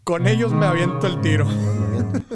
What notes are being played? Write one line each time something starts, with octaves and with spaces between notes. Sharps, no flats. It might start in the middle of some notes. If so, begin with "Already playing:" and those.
B2
D#3
C#3
G#2
G#2
F#2